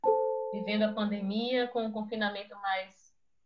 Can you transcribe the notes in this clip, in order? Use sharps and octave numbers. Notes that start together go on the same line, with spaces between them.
A4 C5 A5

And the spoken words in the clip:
vivendo a pandemia, com o confinamento mais,